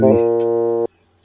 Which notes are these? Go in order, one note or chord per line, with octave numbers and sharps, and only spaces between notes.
C3
A#2